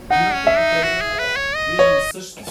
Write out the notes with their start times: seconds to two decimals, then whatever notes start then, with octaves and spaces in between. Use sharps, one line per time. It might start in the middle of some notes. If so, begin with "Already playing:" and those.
0.10 D#4 F#5
0.34 C#4
0.47 E5
0.58 D#4
0.83 F#4
1.01 G#4
1.19 B4
1.37 C#5
1.55 D#5
1.79 C#5